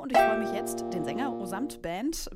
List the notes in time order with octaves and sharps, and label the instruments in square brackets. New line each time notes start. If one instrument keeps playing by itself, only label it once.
[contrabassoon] A#2 [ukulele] G4 E5 [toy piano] F5 G5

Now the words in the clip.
und ich freue mich jetzt, den Sänger samt Band